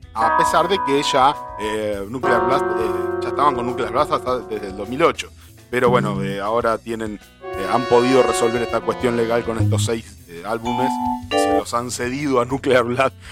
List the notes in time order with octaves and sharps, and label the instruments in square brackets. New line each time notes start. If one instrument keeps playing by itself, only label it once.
[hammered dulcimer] B3 D#4 B4 C#5
[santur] F#3 A#3 F4 C5
[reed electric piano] C#3 G3
[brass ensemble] F4 F#4 C#5
F#2 F3 B3
[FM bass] G#2
[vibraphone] B3 F#5 G#5 A5
D4 A4 B4 D5 F5 G5